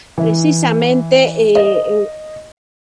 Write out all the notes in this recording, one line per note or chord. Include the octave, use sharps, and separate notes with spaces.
E3
D#5